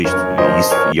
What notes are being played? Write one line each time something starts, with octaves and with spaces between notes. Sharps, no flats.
F#2 A#4 C#5
F3 C5 D#5
A#4 C#5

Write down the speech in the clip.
isto. E isso, e